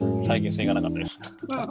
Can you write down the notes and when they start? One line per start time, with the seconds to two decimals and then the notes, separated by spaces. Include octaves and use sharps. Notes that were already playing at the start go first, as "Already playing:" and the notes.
Already playing: F#2 A2 G#3 C#4 G#4
0.25 G#2 E3 G#3
0.62 E2 E3 B3 D4